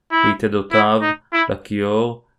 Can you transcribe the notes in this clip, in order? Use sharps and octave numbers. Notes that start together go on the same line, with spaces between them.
E4
E4
D#4
E4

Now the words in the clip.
ליתדותיו, לכיור